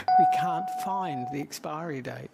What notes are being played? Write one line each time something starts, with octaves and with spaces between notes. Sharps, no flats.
F#5